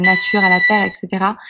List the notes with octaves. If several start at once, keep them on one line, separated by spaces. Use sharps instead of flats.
B6